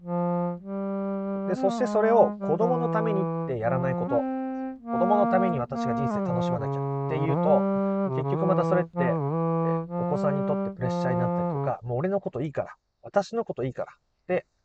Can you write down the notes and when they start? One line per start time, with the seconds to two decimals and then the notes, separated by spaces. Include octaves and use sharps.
0.01 F3
0.60 G3
1.56 C4
1.68 A#3
1.80 G#3
2.40 G3
2.60 F3
2.70 E3
3.59 F3
4.08 C#4
4.19 C4
4.79 A#3
5.68 A#3
6.11 G#3
6.20 G3
6.28 F3
6.57 C#3
7.10 C3
7.17 C#3
7.27 C#3
7.37 F3
7.48 G3
8.09 C3
8.23 C#3
8.36 E3
8.96 F3
9.09 E3
9.21 C#3
9.33 E3
9.87 F3
10.15 G3
10.75 F3
11.55 C#3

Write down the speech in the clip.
で、そしてそれを子供のためにってやらないこと。子供のために私が人生楽しまなきゃっていうと、結局またそれって、お子さんにとってプレッシャーになったりとか、もう俺のこといいから、私のこといいからって